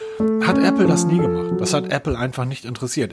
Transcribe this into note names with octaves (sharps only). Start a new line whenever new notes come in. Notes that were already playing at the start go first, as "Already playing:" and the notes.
Already playing: A4
A3
C#4
F3
A4
F#3